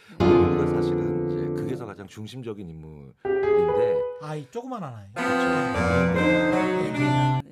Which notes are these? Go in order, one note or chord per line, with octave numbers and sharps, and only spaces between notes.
F2 D3 B3 D4 F4 G#4
G4
G#4
B4
F3 B3 C4
F2 A#2 B3 D5
D3 D#4 C5
F#3
C3 D4